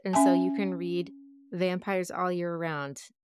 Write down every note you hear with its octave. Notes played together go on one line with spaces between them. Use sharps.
C#4 E5 G#5 A5